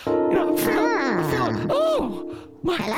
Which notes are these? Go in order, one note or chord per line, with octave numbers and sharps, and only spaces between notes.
C#4 D#4 F4 A4 A#4 D#5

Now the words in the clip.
you know, I'm feeling, I'm feeling. Oh, my Hello.